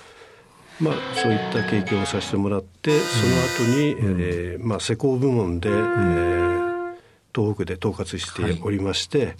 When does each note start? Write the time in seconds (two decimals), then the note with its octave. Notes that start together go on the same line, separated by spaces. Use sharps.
0.91 C4 B4
1.16 A4 F#5 G#6
1.30 F#2 D#3
1.57 G#6
1.87 C#3 G#4 C#7
2.13 E2 C#3
2.89 F3 D#4 B4
5.67 F4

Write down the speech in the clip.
まあ、そういった経験をさせてもらって、その後に、うん、えー、まあ、施工部門で、うん、えー、東北で統括しておりまして、はい。